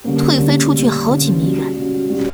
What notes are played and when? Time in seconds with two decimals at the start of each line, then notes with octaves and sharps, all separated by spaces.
0.04 D3 G3 A#3 C#4
0.38 D3 G3 A#3 C#4
0.73 D3 G3 A#3 C#4
1.07 D3 G3 A#3 C#4
1.42 G3 C#4 F#4
1.76 G3 C#4 F#4
2.10 G3 C#4 F#4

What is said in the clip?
退飞出去好几米远。